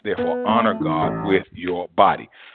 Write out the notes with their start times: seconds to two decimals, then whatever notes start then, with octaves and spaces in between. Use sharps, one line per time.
0.18 B3
0.48 A3
0.80 D#3
1.02 A1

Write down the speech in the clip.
Therefore, honor God with your body.